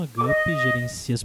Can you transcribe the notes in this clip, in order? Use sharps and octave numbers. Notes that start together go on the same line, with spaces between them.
D6
A4
D#5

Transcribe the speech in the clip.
a GUP gerencia as